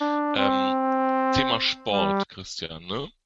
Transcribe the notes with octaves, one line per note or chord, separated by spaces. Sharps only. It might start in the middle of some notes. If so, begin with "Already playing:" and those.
Already playing: D4
C4
G3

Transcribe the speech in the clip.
Ähm, Thema Sport, Christian, ne?